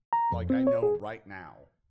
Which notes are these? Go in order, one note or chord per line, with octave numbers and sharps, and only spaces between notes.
A#5
F2
C4
C#5
G#4